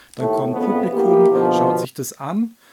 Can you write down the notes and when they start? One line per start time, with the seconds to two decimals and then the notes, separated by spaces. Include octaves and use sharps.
0.19 D#2 A2 A3
0.52 F2 C#3 B3
0.94 A#3 E4 G4
1.31 B2 D3 F3